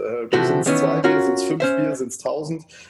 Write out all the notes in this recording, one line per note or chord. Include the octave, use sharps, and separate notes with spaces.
C3 E3 F3 A3 F#4 G4
D#3 E3 B3 C#4
C#4 F4 F#4 A#4
C#4 C5 E5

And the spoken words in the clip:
Äh, sind es zwei Bier, sind es fünf Bier, sind es tausend?